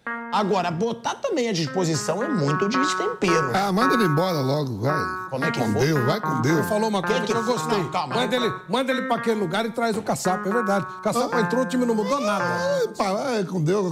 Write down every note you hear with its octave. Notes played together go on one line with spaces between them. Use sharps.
A#3
C4
G#3
G#3
F#3
F#3
F#3
F#3
F#3
A#3
G#3
D#3
F3
F3
F#3
D#3
F3
F#3
C4
A#3
G#3
F#3
F3
F3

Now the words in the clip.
Agora, botar também à disposição é muito de tempero. Né? Ah, manda ele embora logo, vai. Como vai é que com foi? Deus, vai com Deus. Você falou uma coisa que que, eu foi? gostei. Não, calma, manda, aí- ele, manda ele pra aquele lugar e traz o caçapa, é verdade. O caçapa entrou, o time não mudou nada. Ai, com Deus.